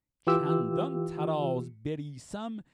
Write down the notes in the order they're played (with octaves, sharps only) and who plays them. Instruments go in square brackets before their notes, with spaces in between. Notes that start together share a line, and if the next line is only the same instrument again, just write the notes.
[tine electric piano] E3 F4 G4 E6